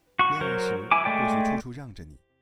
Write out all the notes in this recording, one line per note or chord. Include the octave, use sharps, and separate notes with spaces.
F#4 C#6
F#3 A#4 C5
E4 G#5 D6
G#3 A3 D5 G5